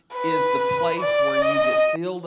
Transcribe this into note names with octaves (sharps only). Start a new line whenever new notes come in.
B4
D5
D#5